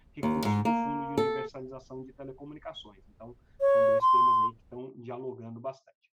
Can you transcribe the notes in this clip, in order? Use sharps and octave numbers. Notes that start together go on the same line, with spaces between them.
D#2
G#2
A#3
A4
C#5
C6